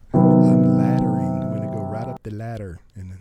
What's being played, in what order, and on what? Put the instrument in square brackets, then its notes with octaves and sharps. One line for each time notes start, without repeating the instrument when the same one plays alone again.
[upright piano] C3 D#3 F#3 B3